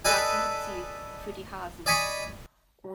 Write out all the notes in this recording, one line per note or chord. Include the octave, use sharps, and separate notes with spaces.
A4 B4 D5 D#5 G#5
D5 D#5 G#5 B5 C#6